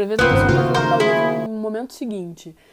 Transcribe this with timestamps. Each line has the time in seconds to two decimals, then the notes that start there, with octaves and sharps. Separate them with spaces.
0.19 D1 C#3 B3 C4 F4 A#4 B4
0.30 G1 D#3 C5
0.49 C#3 A3 F4 F#4
0.75 F3 D#4 A#4 C5
1.00 E4 G#4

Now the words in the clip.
Às vezes a pessoa pode largar o livro no momento seguinte,